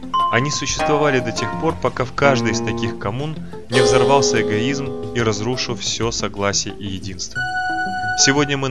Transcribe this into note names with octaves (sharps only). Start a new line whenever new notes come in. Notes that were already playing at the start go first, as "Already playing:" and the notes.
C6
D#3 C#4 G5 G#5
F4 A#4
A#2
B3 C4 G#4 D5
F#5 F#6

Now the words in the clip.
Они существовали до тех пор, пока в каждой из таких коммун не взорвался эгоизм и разрушил все согласие и единство. Сегодня мы